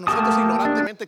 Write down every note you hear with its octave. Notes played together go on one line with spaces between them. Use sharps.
A3 A#3 G4 A5 D#6
D4